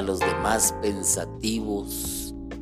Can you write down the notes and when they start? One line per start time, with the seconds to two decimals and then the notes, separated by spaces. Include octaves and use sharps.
0.21 D3 F3 A#4 C5 G#5 A5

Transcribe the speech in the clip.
los demás pensativos